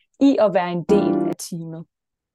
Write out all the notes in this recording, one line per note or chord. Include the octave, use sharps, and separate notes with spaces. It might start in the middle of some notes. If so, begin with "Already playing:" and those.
E3 G3 D4 F4